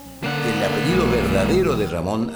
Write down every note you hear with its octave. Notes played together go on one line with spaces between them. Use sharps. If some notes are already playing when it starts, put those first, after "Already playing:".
D3 A#3 F#5
B1 E3 G#3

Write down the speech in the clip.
el apellido verdadero de Ramón